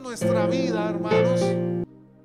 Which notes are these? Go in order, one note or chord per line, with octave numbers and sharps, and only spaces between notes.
A2 F3
A#2 F3 A4
G4